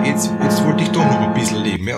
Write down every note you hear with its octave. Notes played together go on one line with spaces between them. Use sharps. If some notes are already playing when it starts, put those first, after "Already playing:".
Already playing: A2 F3 G#3
A2 F3 G#3
A2 F3 G#3 G#5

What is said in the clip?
Jetzt, jetzt wollte ich doch noch ein bisschen leben, ja.